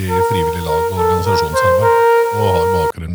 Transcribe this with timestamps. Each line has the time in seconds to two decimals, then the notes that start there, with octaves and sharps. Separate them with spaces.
0.10 A#4
0.68 A#4
0.97 A4
1.25 A#4
1.54 C5
1.83 A#4
2.40 A#4